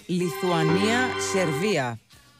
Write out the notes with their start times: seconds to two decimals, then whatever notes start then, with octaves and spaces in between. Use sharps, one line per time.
0.19 G4 C6
0.68 G2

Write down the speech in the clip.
Λιθουανία, Σερβία.